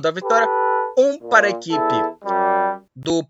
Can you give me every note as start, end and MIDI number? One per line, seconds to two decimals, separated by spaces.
0.23 0.89 67
0.23 0.89 69
0.23 0.89 71
1.22 1.56 46
1.71 2.06 40
1.71 2.06 64
1.71 2.06 69
2.24 2.74 42
2.24 2.74 55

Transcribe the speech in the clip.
da vitória. Um para a equipe do